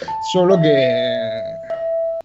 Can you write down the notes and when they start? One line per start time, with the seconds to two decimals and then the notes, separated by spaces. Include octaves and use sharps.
0.08 A5
0.51 E5
1.70 E5